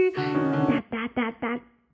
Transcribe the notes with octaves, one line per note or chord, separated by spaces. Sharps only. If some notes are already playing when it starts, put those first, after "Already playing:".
D3 F#4
D#3 C#4
D3 C#4